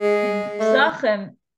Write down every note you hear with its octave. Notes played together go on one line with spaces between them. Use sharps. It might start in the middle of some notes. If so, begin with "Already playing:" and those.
Already playing: G#3
A3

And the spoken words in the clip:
in Zachem